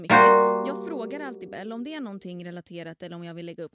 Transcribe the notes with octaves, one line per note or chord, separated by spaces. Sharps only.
G3 A#3 F#4 C5